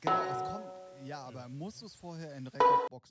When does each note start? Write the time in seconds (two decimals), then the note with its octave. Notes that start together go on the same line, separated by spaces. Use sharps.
0.07 F#3
2.60 B4